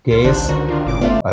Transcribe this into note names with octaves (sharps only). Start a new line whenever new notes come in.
C#2 F4
G#1 D#3 D4 C5
D3 F#4 A#4
D#3 D4 F4
G1 A2 C#3 D6
G#1 A3 B3 F4 D5